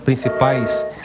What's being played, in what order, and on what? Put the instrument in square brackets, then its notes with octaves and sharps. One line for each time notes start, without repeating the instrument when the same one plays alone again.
[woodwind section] A3 F#4 A#4 D#5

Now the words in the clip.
principais